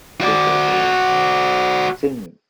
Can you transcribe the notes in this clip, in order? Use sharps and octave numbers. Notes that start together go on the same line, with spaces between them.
F#4 D5